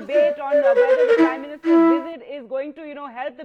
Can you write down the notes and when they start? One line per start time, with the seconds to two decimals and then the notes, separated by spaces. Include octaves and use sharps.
0.13 D5
0.51 D5
0.63 C#5
0.76 B4
0.88 C5
0.99 B4
1.08 A#4
1.18 E4
1.65 E4